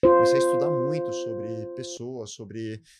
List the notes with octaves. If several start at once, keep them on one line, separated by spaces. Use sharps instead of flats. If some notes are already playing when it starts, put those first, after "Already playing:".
F4 C5